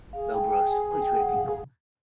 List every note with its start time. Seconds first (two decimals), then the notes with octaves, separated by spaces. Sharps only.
0.13 G#4 F5
0.32 G5
0.48 G5
0.65 G#5
0.83 G#5
1.00 G5
1.17 F#5
1.35 F5
1.46 G#4